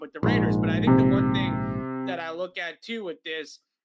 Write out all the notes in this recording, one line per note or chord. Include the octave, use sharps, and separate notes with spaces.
A#1 G#2
C3